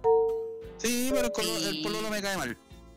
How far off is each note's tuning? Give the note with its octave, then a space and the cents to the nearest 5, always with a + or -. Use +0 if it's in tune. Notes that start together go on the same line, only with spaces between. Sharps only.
A4 +45 F#5 +0 A#5 +0
G#4 +0 D5 +0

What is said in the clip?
Sí, pero el, colo- Sí. el pololo me cae mal.